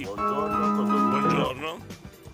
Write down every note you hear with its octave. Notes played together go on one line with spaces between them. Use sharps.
G#3 C#6 E6
E6
G#2 B5 D#6
C#4 B5 D#6
E6
B5 D#6
E3